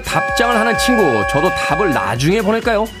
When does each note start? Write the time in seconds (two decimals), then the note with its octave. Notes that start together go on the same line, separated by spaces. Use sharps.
0.12 C#5 G5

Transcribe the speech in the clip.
답장을 하는 친구. 저도 답을 나중에 보낼까요?